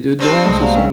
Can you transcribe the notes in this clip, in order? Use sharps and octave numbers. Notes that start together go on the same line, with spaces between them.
G2 C4 D4
C2 G#3 A3 D#5
F#3 A#3 D5 F5
G#2 D#3 G3 C#4 B4 E6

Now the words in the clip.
dedans, ce sont